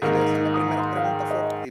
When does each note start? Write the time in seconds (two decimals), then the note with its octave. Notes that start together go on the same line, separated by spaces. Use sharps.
0.02 G#2 D#3 A#3 D#4 A#5
0.54 D#6
0.69 A#5
0.79 C6
0.97 F5
1.04 G5
1.31 D#5